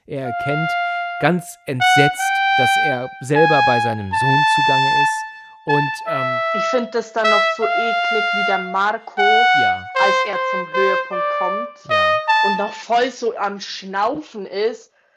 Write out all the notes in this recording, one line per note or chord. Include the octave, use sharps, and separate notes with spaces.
F5
F#5
G5
G#5
A5
A5
E5
E5
F5
F#5
C5
C5
C5
D5
D#5
A5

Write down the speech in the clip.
Er erkennt ganz entsetzt, dass er selber bei seinem Sohn zugange ist. Und ähm, ich finde das dann noch so eklig, wie der Marco, ja. als er zum Höhepunkt kommt ja. und noch voll so am Schnaufen ist,